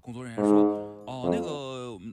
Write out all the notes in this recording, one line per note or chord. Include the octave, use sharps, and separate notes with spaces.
G#2
F2